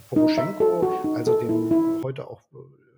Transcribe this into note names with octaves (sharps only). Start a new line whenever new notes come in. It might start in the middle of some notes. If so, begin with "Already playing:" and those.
D#4
E5
A4
F#4
D#4
A4
E4
E4